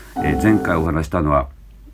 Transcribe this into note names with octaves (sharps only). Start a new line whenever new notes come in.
G2 D#3 A3 C4 F#5
G2 D#3 A3 C4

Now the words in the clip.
えー、前回お話したのは